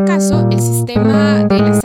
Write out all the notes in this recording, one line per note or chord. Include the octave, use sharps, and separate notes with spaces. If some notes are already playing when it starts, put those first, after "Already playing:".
Already playing: G3
A#2
A2 G#3
A3
G#3
G3
A2 G#3